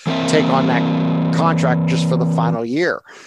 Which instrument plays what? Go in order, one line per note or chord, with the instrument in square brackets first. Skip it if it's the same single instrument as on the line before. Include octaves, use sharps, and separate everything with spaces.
[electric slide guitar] E3 A#3 C4 E5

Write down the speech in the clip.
take on that contract just for the final year.